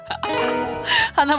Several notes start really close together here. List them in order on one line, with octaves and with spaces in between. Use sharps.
G#4 D#4 B4 A#4 B3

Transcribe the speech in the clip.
하나